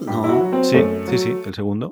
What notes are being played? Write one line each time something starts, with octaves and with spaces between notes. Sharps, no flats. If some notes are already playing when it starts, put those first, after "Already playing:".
G2 G4
E4
F#4
F#3
C4
F#2 A3
F#3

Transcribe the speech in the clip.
No. Sí, sí, sí, el segundo.